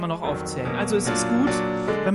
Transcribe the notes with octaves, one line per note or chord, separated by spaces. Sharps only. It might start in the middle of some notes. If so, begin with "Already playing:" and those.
Already playing: G#3
F2 D#3 F#3
B2 F#3 A#3
A#2 F#3 D4 F4
A#2 F#3 D4
D3 G#3 D4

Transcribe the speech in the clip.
man noch aufzählen? Also es ist gut, wenn